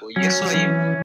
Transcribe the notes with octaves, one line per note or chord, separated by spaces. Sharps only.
F#3 C#4
F#3
E3 C#4